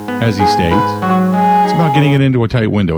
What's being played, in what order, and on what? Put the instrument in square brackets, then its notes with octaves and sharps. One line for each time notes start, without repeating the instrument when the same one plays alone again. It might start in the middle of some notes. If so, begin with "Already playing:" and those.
Already playing: [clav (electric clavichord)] G#2
B3
[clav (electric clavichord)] G#2 [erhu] G#4
[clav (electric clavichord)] G#2 [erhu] B4
[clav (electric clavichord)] F#3 [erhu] F#4
[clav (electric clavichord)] G#3 [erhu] G#4
[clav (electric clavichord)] D#4
C#3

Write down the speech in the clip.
as he states, it's about getting it into a tight window.